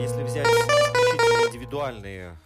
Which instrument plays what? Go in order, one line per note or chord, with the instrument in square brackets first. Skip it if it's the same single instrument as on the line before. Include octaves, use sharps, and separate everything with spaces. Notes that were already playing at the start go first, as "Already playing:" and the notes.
Already playing: [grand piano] A#2 B3
[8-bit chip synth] A#4
D5
B4
A#4